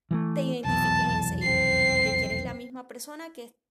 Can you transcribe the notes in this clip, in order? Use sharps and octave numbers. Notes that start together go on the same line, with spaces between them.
E3 F#3 A3
F1 B1 E2 A5
C4 C7